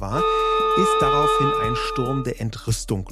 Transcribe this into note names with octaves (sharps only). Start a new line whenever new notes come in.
A4 D#6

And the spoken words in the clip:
war, ist daraufhin ein Sturm der Entrüstung